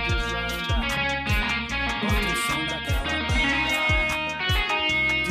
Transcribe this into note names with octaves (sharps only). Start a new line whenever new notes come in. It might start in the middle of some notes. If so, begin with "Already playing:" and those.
Already playing: A#3
C#4
C#4
G#3
A#3
C#4
A#3
G#3
A#3
D#4
A#3
D#4
C#4
D#4
F#4
G#4
D#4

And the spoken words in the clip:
desanda. Bota um som daquela banda. Que